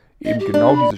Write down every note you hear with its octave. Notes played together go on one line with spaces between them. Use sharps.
D#5
G4
D4
B5